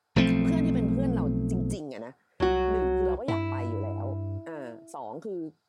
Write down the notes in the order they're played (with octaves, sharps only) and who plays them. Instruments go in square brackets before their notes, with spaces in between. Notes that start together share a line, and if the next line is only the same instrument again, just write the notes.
[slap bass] B1 F3 A3 C4
[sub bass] C2 [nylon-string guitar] F#3 F#4
[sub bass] G2 [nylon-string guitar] E4